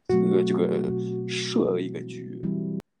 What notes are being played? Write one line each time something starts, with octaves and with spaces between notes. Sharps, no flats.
B2 F#3 A3 C4 F#4
B2 F#3 A3 C4
E3 G3 C4 E4
E3 G3 C4 E4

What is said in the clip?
一个这个设一个局，